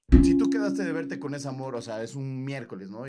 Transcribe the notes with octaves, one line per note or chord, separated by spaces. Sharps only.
C#4 F4